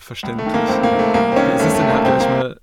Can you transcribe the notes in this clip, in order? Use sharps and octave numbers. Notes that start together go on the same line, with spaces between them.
C#2
A3
D#3
A#3
C#2 C4
A#3
C3
A3
C2 A#3
C4
D#3 C#4
C2 A3
A3
C3
A#3
C2 C4
A#3